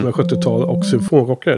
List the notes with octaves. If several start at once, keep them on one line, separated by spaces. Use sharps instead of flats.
F3
G3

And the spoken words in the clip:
som är 70-tal och symfonrockare.